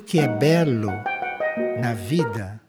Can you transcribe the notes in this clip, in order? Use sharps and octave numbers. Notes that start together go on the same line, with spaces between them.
G3 A#3 D#4 F#5
F#5
G5
F#5
D#5
A#3 F#4
A#4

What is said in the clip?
que é belo na vida,